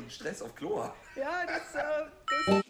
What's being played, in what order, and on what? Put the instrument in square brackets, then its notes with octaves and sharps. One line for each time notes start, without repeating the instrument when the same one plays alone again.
[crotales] E6 A#6 D7
[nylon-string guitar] G3 D#5 A5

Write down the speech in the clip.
einen Stress auf Klo haben. Ja, das, äh, das